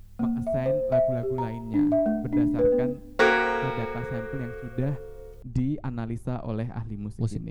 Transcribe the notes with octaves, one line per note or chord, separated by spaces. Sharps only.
A#3
E5
C5
E5
G4
A#5
D4
E5
A3
D4
B4
B3
A#3 F#4 A4 C5